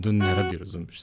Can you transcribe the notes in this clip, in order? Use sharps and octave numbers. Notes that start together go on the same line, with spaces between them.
F#4